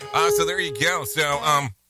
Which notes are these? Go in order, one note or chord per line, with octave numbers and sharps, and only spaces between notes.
G#4
A#3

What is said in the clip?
Uh, so there you go. So, um,